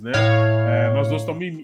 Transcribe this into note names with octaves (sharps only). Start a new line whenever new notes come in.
A2 C#5 F5